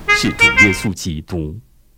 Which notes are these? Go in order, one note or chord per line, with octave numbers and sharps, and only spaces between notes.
G#4
A#4
C5